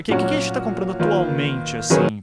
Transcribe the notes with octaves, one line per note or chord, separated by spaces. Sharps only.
A#2 F#3 C#4 F#4
D#3 A#3 F4 B4
D#3 F#3 C#4 G#4 B4